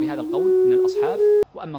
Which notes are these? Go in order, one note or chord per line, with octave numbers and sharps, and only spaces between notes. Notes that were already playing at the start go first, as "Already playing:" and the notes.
Already playing: D#4
F4
F#4
G#4
A#4
G#4